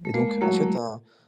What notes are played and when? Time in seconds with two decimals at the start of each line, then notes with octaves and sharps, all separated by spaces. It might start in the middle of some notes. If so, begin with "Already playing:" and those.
0.05 A3
0.14 G#3 A#3
0.41 F#3 A3